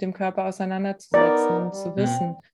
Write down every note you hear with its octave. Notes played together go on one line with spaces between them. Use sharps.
B3 D#4 A#4 D5
G3
C4